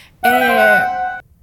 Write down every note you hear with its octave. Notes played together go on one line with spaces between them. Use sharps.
F#5
E5
G5
C5
F#5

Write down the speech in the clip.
é,